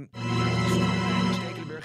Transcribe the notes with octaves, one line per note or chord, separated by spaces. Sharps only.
E2 A#2 F#3 B5 C6 E6